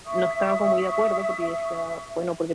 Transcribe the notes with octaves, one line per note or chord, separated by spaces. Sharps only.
E5 C#6 D#6